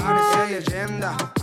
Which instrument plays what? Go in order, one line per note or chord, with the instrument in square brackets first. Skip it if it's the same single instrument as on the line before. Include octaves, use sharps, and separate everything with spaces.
[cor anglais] G#4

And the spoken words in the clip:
Parece leyenda.